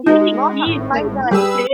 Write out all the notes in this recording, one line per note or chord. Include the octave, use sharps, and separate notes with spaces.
G#3 D#4
G#1 A2
G3 G#4 B4 E6